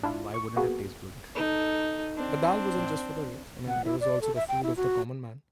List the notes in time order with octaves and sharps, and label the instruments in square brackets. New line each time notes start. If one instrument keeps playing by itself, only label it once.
[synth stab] D4 E4 F4
C#6
A#3 B3 F#4 G#4
[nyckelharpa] D#4 A4
C4 D4
[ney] F#5
E4
D5
A4
E5
G5
E4
F#4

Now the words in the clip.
I mean, why wouldn't it taste good? yeah. But dal wasn't Yeah. just for the rich. I mean, Mm. it was also the food of the common man.